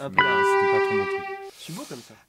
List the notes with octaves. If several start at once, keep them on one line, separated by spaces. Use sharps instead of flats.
G4 B5 F#6